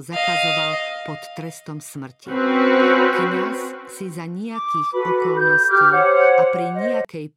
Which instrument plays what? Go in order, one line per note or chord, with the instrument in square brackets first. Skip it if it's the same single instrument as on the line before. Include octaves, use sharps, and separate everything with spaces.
[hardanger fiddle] D#5 F5
[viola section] C4 C#4 F#4 B4
[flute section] D6
F#4 A4 B4 B5
G6
G4 D6 F6 G6
C5 C#5 F#5
C5 D#5